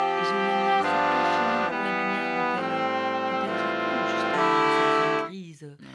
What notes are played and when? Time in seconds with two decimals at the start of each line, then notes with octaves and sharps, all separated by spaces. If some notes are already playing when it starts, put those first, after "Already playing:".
Already playing: F3 C4 G4
0.80 G2 F3 B3 D4 F4
1.68 E3 G3 B3
2.57 A2 G3 C4
3.46 A2 E3 G3 C4 F4
4.34 D3 A3 E4 G4